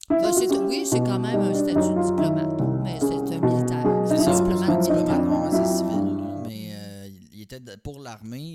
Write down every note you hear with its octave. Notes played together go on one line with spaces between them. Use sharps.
E4
F4
F#4
C#4 G4
B2
G3 D#4
D4
D4
F#2 D#4
F4
D#3 E4
C2
C#4 G#4
B2
F#3 G#4
D#4
E4
F#2 F4
F3 E4
D#4
F2 D4
D#4
F#3 E4
G2